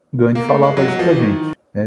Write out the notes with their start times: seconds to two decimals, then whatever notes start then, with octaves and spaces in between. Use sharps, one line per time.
0.35 A#3
0.49 A3
0.63 G#3
0.77 F#3
0.88 F#3
0.99 F3
1.10 E3
1.20 D#3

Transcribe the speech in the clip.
Gandhi falava isso para gente, né?